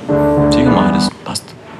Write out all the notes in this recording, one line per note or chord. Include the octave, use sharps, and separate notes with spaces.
D2 D3 A3 D4
D2 D3 A3 D4
E3 G3 B3